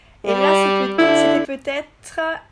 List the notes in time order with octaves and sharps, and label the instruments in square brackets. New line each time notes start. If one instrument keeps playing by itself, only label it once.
[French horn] G3
[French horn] D3 [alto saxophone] E4